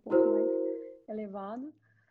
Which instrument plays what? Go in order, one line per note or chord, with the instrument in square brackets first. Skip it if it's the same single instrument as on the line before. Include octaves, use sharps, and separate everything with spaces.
[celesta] E4 F#4 A#4 C5